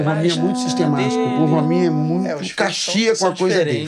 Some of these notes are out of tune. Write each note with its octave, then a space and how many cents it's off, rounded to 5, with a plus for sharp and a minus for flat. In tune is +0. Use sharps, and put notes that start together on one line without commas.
B3 +25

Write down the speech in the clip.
o Rominho é muito sistemático. O Rominho é muito caxia com a coisa dele.